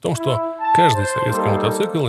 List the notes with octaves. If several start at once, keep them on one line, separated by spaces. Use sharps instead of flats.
E4
A5
C5
G3 A#3 D#4 A4